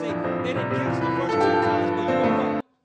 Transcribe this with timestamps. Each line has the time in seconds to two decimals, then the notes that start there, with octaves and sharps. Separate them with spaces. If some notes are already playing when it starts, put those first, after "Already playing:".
Already playing: E3 D4
0.09 F2
0.24 F2 C4
0.39 F2
0.55 C3 G3
0.70 C3 C4
0.85 E2 F4
1.01 E3 B4
1.16 F3 B4
1.29 G2 A4
1.40 G4
1.47 F3
1.53 A4
1.62 G2
1.78 F3
1.92 F3
2.08 D3 C4
2.23 F2 A3